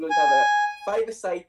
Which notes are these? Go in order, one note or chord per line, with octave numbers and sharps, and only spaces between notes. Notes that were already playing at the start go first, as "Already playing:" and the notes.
G#5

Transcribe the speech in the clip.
going to have a five-a-side